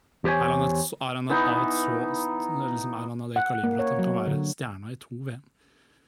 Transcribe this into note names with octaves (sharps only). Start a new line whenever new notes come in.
E2 G4 C5 C#5 G#5
E3 B3 D#4
F#5
A#3
C#5
F#3
D3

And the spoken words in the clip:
Er han, et, er han av et så liksom Er han av det kaliberet at han kan være stjerna i to VM?